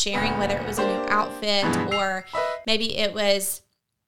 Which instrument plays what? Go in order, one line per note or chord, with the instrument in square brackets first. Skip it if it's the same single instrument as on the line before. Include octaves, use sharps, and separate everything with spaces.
[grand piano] D#1 D2 B3
A#3 D4 G4 C5
G2 B2 E3 F3 G#3 B3
E6 C7 F7
B4 D#5 E5 B5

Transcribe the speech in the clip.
sharing, whether it was a new outfit or maybe it was